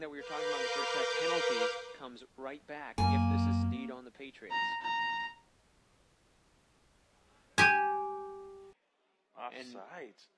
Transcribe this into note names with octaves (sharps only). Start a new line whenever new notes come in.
A#4 B4 F5 A#5 D6 G6
F#2 A#3 G#5
A#5
A#5
G4 G#5